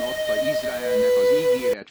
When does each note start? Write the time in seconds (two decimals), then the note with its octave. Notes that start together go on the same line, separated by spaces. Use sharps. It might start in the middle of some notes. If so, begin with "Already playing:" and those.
Already playing: D#5
0.80 B4